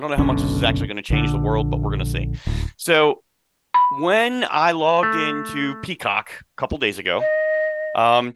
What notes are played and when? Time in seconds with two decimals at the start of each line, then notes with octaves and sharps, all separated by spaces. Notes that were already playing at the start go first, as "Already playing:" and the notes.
0.17 F#1 B1 D3 C#4
1.10 A#1 D3
2.47 D1
3.74 B5
5.03 A3
7.20 D#5